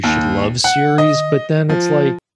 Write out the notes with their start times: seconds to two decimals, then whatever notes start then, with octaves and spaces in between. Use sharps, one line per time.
0.04 D#2
0.64 F#5
0.98 D#5
1.69 F3